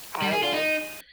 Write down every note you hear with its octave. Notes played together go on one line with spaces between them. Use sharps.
G3
G#4
F4
D#4